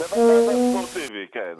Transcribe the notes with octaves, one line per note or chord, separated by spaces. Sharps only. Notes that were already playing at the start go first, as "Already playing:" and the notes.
A#3
B3